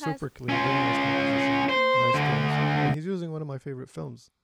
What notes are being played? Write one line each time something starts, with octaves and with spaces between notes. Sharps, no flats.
C#4 F4
C5
D2 D3